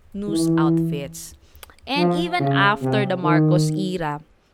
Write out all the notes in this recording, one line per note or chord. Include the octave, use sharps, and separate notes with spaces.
E3
F3
C#3
C3
D#3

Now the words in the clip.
news outfits. And even after the Marcos era